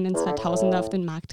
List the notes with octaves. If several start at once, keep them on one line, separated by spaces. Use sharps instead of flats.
E2
D3
A2